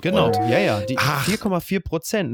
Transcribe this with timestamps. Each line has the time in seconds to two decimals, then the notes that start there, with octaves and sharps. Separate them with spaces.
0.06 C#5
0.17 A#4
0.28 F#5
0.39 E4
0.50 C5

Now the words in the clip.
Genau, Und ja, ja. Die Ach. 4,4 Prozent.